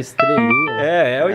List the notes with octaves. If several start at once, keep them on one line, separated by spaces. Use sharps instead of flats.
E5
A#3
D6
A4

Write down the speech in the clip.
estrelinha. É, é o É.